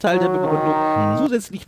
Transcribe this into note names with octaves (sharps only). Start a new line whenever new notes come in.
F#3
D#3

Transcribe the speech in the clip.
Teil der Begründung. Mhm. Zusätzlich